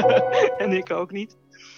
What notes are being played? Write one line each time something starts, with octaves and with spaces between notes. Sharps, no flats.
B4 C5 F#5